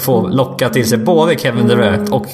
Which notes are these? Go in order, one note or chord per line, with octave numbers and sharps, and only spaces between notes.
F#3
A3
G#3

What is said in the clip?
få locka till sig både Kevin Durant och